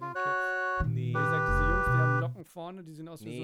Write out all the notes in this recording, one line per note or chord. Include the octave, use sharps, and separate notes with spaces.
F4
F#4 C#5 F#6
A#2 D#3
G4 B4
F1
B2